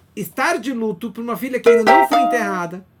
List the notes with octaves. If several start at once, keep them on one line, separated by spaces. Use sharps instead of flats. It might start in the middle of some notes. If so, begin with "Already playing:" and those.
A#4 E5
G4 C5 E5 A#5
D#4 F5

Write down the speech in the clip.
estar de luto por uma filha que ainda não foi enterrada